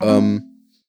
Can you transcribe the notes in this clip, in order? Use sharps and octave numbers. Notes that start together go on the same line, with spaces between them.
F#3
C4
A3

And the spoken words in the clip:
Ähm,